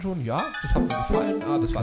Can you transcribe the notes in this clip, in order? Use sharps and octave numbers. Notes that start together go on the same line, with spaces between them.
D6 D#6 G#6 A6
G#5 F#6 A6
D#3 F3 A3 B3
D#5 F#5 G5 C#6 D#6
G#3 C4 D4 A4 E5
E4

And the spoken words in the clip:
schon, ja, das hat mir gefallen, ah, das war